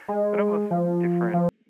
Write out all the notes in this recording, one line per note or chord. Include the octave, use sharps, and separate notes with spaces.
G#3
F3
F3